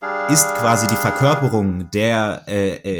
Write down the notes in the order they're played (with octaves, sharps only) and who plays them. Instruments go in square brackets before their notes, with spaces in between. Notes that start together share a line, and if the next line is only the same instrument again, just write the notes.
[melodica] G3 D4 G#4 F5